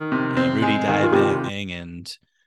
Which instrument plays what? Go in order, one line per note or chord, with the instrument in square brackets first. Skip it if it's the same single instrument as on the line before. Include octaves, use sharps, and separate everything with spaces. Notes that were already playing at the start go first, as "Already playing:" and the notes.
Already playing: [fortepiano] D#3
C3
C4
G#3
D#3
[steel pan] F4
[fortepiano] C3 [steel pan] G4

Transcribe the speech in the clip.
and rudy diving and